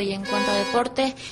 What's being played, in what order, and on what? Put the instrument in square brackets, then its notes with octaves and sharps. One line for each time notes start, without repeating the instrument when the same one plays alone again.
[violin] C4 B4 [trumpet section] C#5